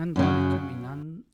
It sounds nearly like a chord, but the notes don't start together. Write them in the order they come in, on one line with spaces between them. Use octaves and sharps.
F#2 C#3 F#3